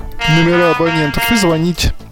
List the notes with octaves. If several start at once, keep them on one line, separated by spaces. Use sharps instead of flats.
A#3
B3
A#3
A#3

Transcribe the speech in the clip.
номера абонентов и звонить